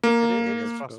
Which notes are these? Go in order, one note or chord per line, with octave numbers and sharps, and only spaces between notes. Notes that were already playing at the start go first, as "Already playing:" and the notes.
A#3